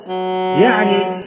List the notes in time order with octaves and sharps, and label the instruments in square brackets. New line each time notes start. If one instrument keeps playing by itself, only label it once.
[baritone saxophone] F#3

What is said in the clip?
يعني